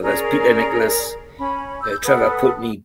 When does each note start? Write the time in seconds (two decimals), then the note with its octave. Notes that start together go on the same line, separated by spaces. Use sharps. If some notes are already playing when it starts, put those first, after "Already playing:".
0.01 C#4 G#4 A#4 D5
1.38 C#4 B5
1.81 E6 G6
2.04 A4 B4 F#5 D#6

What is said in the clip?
others. Peter Nicholas, uh, Trevor Putney,